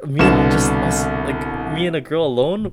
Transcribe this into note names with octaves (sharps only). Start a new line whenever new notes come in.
C2 B2 D3 E7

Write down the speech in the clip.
me and just us like me and a girl alone